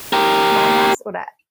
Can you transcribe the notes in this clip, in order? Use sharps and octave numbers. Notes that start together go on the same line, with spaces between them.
G4 A#4